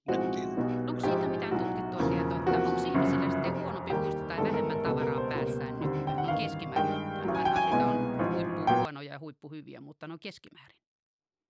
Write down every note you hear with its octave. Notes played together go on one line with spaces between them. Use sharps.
B1 A2 F3 G#3 C4 F#4
B1 B2 G3 B3
A#1 G#2 F3 G#3 G4
B1 A2 F#3 F#4
E1 E2 C#3 F3 A#3
E2 C3 F3 A#3 F#4
G1 F#2 C#3 F3
F1 F2 C3
D#2 D#3 G3 A#3 G4
G1 G2 D#3 G#3 B3 A4
A#4
A#4
C#2 B2 G3 B3 A4
A#4
C5
C#2 B2 G3 A#3
D#2 D3 G3 C4
G5
F#5
A1 G2 D#3 F5
G2 D#3 G#3 G5
A1 A2 F#3
G#5
G5
G#5
C2 B2 G#3 B3 G#5
A1 G#2 F3
A#2 F#3 B3 G5